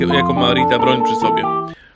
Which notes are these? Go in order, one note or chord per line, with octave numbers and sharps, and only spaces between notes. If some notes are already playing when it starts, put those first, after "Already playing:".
Already playing: F2
E4
F4
D4 G4
A4
A#3 A4
A4
E3 A4
G4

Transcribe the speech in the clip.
jaką ma Rita broń przy sobie?